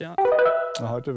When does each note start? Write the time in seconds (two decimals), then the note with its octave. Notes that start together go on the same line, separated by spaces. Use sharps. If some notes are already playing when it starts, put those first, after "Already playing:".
0.18 G4
0.25 B4
0.32 D#5
0.39 B4
0.45 E5